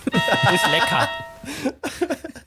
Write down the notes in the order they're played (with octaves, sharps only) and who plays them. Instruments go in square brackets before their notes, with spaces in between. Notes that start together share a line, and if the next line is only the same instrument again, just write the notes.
[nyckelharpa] E5 A#5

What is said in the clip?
Ist lecker.